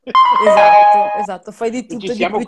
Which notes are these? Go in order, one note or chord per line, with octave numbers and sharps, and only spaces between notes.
C6
B5
C6
D#5
G#5